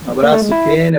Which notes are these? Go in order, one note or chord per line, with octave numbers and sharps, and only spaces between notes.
A#3
A3
G#3
E4